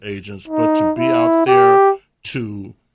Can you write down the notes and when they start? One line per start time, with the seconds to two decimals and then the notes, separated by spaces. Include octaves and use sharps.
0.48 D#4
0.97 E4
1.46 G4